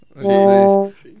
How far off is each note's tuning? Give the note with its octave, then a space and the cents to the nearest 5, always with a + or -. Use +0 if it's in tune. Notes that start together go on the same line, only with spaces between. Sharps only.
G3 +10